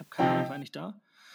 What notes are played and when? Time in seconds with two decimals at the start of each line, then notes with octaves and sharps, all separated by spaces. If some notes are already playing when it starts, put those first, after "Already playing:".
0.18 C3 F3 C4 D#4 G5